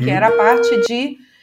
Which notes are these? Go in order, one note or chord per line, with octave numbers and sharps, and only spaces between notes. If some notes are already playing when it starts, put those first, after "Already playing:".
A#4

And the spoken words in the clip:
Que era a parte de